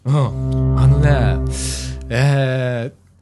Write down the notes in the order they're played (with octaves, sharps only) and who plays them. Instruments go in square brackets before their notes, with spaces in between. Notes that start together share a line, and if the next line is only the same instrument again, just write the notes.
[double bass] C2 C3